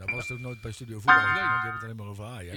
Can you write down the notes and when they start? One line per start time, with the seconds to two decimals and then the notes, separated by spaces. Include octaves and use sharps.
0.08 D7
1.08 F#5 C6 D#6 F6 G6 A6